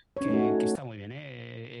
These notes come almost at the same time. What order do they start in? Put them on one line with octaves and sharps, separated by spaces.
C#5 C#4 D#4 A3 F#4